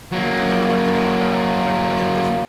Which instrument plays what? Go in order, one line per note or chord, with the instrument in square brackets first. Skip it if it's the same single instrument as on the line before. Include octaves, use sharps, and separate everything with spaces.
[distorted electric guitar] F#3 A#3